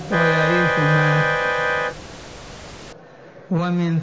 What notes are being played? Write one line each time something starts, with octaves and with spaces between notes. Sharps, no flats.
B4 C5 D5 D#5 G5 G#5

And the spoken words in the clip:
ويعيش معه. ومن